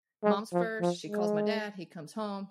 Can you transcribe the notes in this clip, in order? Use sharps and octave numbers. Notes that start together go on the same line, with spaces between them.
G#3
F3
F3
G#3